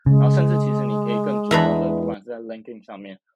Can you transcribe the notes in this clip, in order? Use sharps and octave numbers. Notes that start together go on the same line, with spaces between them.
C#3 G#3
E2 D4 B4 E5 A#5 B5